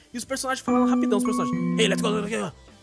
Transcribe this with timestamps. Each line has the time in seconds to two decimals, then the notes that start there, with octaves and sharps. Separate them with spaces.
0.68 B3 D6
1.25 C#6
1.53 F3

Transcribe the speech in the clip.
E os personagens falando rapidão, os personagens. Hey, let's go, let's go.